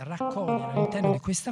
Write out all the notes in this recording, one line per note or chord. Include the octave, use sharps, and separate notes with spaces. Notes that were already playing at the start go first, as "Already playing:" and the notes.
C4
A#3
G#3
G3